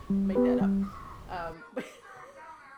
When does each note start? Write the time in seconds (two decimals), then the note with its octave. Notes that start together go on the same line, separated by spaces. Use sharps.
0.10 G3
0.35 B3 G4 B4
0.61 G3